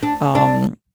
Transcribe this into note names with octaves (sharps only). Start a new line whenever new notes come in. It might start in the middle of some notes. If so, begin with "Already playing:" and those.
D4
D4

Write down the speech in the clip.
Um,